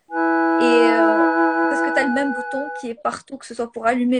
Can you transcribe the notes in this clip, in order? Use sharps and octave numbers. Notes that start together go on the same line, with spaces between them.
E4 B4 G#5 F#6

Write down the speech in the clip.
Et euh, parce que tu as le même bouton qui est partout, que ce soit pour allumer